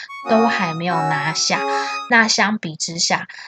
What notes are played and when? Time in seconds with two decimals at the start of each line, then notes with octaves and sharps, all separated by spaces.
0.09 C#6
0.25 A#3 C#4 F#4 D#6
0.89 C#4 F#4 E6
1.53 C#4 G#4 D#6
1.71 E6
1.86 D#6